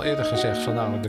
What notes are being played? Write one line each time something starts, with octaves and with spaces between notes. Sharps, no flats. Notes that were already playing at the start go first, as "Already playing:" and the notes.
D#4
D#4
F#4
A#3
D#4
A#3